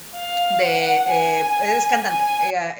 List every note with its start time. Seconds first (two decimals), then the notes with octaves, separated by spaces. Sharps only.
0.16 F5
0.64 F#5
1.10 G#5
2.05 G#5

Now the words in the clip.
de eh, es cantante ella,